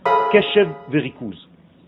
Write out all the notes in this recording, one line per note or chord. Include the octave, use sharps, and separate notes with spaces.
G#4 A4 C#5 F5 B5 D#6